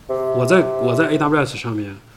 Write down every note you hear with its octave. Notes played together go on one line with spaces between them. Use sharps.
C3